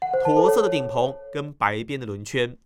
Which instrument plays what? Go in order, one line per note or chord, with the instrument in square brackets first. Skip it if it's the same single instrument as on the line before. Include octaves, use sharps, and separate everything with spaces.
[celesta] F#5
C5
A5
A4
C#5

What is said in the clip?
驼色的顶棚跟白边的轮圈。